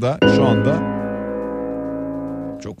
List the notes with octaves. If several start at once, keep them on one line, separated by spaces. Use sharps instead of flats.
A1 G#3 C4 B4 F#6 F7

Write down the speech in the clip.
da şu anda çok